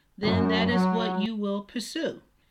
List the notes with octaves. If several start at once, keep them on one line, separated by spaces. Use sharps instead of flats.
F#2
F#3